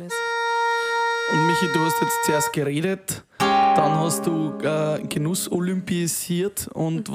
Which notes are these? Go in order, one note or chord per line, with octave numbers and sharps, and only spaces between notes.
A#4 A#5
G#3 C#4 G4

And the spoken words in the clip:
ist. Und Michi, du hast jetzt zuerst geredet dann hast du äh, Genuss olympisiert und mhm.